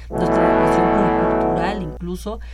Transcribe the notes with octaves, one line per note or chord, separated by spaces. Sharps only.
B2 E3 F#3 A3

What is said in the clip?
nuestra cuestión pluricultural incluso,